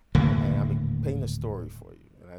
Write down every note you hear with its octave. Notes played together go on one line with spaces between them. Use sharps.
D#1 A2 D3 A#3